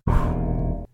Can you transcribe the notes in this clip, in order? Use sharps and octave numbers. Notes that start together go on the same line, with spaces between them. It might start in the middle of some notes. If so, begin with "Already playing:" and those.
E1 D#2 A#2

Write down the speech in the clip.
Whew.